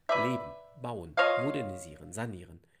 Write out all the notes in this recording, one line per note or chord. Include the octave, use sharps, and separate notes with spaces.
B4 D5 E5
F4 C#5 D#5 F5